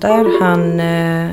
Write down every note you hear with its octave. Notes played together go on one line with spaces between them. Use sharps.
G#4
A4
F4
G4